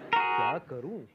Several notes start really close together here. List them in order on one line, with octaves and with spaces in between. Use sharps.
A#4 F#4 G#4